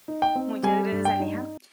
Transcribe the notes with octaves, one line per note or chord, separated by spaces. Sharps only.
D#4
G5
C4
G3 G#5
G2
G5
D#4